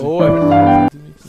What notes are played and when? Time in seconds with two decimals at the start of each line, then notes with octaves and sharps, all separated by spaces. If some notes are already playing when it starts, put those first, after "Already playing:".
0.19 E3 D5
0.41 G2
0.51 F5
0.61 B3
0.67 G5